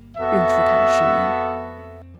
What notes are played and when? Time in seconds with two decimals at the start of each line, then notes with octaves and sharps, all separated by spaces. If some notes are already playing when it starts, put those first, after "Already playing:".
0.16 B3 F#4 A4 E5